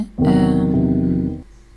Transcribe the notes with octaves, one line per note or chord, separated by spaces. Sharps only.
E2 C3 D#3
E2 C3 D#3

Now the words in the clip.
um,